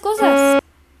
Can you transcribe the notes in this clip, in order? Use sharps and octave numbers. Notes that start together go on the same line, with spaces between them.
C#4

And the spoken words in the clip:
cosas.